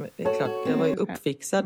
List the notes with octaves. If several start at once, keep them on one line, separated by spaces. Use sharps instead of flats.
F#4 A4 C#5
F#4
C4